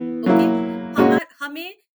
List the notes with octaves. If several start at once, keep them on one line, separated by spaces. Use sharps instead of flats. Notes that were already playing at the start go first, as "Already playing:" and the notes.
Already playing: E3 B3
F#3 A#3 E4
A#2 G#3 C#4 F#4